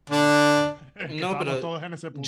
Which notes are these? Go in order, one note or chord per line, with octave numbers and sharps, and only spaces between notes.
D3 D4